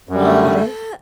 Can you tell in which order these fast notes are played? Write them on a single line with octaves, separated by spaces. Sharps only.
F#2 G3 D3 A3